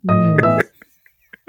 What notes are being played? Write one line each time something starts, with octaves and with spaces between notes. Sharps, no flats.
A2 D#5 D#6
E3 B3 E5 E6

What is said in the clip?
Hmm.